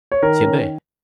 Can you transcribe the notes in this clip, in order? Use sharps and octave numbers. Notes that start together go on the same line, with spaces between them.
C#5
D#3 A#4
C#4